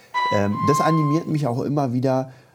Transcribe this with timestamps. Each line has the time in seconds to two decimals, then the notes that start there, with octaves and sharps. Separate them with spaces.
0.15 B5
0.55 C6